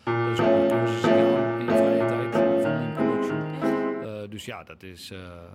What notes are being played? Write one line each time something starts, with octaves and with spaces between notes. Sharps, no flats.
A#2
F3 A3 C#4
A#2
F3 A3 C#4
A#2
F3 A3 C#4
A#2
F3 A3 C#4
D#3
G#3 C4 E4
D#3
G#3 C4 E4